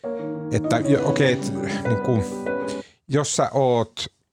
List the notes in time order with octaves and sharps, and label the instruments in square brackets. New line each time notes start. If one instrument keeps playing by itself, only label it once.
[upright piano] A#3 [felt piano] C#5
[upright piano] D#3
D#3
D#3
[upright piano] E4 [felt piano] D#5
[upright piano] C#3
[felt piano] C#5
[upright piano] B3 [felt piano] B4
[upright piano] C#3 [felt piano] C#5
[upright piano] G4
G3
G4
G3
[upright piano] B3 [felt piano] B4
[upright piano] B3
B3
G4
[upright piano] C#4 [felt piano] B4
[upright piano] G#3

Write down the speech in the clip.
Että okei, okay, niin kuin, jos sä oot,